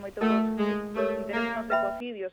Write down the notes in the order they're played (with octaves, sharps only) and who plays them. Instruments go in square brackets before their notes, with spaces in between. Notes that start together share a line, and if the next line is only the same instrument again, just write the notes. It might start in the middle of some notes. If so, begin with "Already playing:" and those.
[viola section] A3 [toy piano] F4 A#4 D#5 F#5 A5
[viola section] G#3
[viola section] A3 [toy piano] G4 A#4 C#5
[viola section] A#3
[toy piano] B4 E5 G5 B5